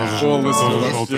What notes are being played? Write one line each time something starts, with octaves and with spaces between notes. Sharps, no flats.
A3 A4
F#3
C#3 D5 A5 C#6
B2
A4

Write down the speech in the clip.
Я тоже полностью.